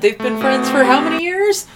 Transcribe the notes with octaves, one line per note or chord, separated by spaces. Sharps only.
A3
B2
C4
G4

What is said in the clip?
They've been friends for how many years?